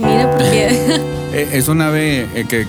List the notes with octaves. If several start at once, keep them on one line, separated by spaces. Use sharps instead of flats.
D2 F#4 B4 G5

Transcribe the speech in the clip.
mira, porque eh, es una ave eh, que,